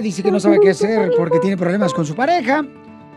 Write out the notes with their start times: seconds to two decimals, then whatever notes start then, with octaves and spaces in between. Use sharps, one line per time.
0.25 G4
0.30 F#4
0.46 E4
0.57 G#4
0.63 G4
0.81 G#4
0.97 A4
1.07 B4
1.14 A#4
1.31 B4
1.82 C5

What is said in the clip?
Dice que no sabe qué hacer porque tiene problemas con su pareja.